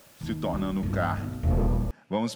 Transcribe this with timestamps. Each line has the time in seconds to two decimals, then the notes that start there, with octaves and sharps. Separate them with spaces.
0.21 D#2
0.54 F#3
0.83 G2 C4
1.16 B1
1.43 D#1 F3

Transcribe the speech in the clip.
se tornando carne. Vamos